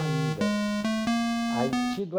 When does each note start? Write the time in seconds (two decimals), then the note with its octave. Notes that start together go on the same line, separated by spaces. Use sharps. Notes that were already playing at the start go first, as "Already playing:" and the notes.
Already playing: D#3
0.41 G#3
0.85 A3
1.07 A#3
1.73 B3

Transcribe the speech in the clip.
ainda tido